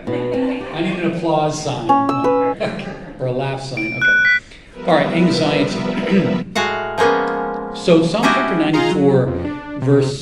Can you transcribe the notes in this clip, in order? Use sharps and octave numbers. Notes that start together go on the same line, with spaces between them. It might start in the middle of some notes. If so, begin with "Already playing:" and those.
B2
C4
G4
C#4
E6
B4
D7
F#6
B6
F3 G3 B3 A#4 B4 E5
A2 G#3 F#4 F5 F#5
F3 G#3 A#3 B3 C#4
C#4 D4 E4 F#4 G4 D#5
D#4 F4 G#4 F5 A#5 C6
F#3
F2
D4
C3